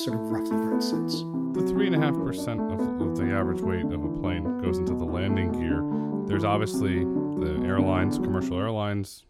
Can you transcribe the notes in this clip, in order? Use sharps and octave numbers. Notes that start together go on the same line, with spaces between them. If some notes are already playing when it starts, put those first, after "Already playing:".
Already playing: E4
A3
E4
A3
B3
E3
E3
C3
F#3
C3
E3
F#2
D4
A3
B3
E3
B3
F#3
A3
D3
E3
G2
B3
F#3
B2
E2
A3
B2
D3
D2
G3
E3
F#3
C3
F#3
D3
F#3
B2
D3
E2
F#3
C3